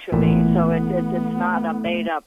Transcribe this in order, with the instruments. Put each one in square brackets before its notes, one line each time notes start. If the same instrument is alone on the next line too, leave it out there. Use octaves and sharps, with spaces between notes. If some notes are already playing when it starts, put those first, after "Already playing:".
[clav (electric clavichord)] A1 A#2 [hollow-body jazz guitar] E3 [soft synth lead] A3 [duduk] B3